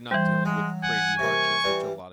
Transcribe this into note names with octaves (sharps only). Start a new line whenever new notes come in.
E3 G3 C5
F#3 G#3
F#5 G#5
C3 A#3 C#6
E3 G3